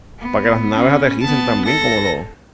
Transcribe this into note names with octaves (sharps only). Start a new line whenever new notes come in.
B3
C#4
B3 A5
A4 A#6